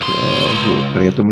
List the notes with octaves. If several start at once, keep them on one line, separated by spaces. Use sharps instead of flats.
C#2 C6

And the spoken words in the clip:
А, вот. При этом